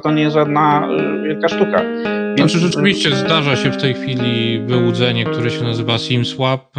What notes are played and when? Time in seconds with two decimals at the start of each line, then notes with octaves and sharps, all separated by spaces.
0.08 A#3
0.18 D#5
0.45 G#3 G4
0.71 G3 C#4
0.99 G#3 C5
1.25 D#4
1.51 G#3 G4
1.78 A#3 D#4
2.05 G#3 C5
2.32 D#4
2.58 G4
2.85 D#4
3.12 G3 C#5
3.25 G#3
3.39 C4
3.53 G#3
3.65 G3 G4
3.92 C4
4.19 G#3 C#5
4.46 C4
4.72 F3 G4
4.99 C4
5.26 D#3 G#4
5.53 C4
5.80 D#4
6.06 C4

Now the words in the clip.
to nie jest żadna y, wielka sztuka. Więc... Znaczy rzeczywiście zdarza się w tej chwili wyłudzenie, które się nazywa SIM swap.